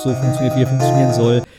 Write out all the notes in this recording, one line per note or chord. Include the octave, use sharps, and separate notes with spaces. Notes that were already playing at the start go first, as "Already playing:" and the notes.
Already playing: D#4 F#4
C3
D#3
D#3
C3
C3
D#3 F4 A4
D#3
C3
C3